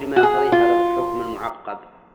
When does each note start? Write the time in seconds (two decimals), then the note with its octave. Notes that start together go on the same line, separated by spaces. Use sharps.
0.16 F#4
0.23 G#4
0.52 F4